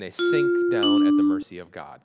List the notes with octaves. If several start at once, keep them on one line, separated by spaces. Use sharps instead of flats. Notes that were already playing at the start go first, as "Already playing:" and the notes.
F4
D4